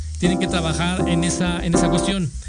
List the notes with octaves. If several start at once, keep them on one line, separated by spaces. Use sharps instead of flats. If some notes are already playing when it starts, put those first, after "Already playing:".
E3 G3 C4 F4
E3 G3 C4 F4
E3 G3 C4 F4